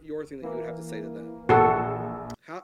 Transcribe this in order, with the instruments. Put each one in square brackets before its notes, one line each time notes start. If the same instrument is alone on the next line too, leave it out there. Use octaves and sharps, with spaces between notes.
[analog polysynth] E3 A#3
[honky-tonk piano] A#1 E6 [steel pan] F#4 A4